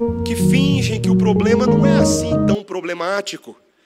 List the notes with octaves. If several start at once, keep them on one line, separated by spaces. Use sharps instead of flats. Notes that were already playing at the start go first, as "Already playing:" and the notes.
Already playing: A#3 A#4
F2
D#3 F#3
A#2
F#3
F#2 G#3 G#4
A#3 A#4
D#3 G#3 A#3 A#4
C#4 C#5
F2 D#4 D#5
C#3 G#3 D#4 D#5